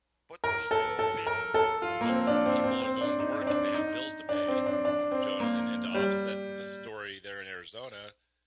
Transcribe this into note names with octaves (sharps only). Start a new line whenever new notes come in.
A#4
A4
A4
A#4
A4
F4
A#3
C4
D4
C4
C4
C4
D4
D#4
C4
D4
D#4
D4
C4
D4
D4
C4
A#3
G3